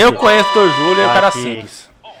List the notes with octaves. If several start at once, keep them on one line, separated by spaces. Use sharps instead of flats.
D5 B5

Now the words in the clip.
Eu conheço o doutor Júlio, é um cara simples.